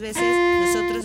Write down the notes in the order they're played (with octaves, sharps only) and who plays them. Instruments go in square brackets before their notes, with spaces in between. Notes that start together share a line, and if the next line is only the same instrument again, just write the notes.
[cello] F4